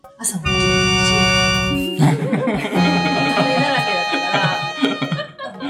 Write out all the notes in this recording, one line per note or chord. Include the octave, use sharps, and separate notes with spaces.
D#1 C2 A#2 F#3 F#4 F#5 D6 F7
F2 D#5 G#5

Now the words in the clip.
朝も起きれないしとか。ダメだらけだったから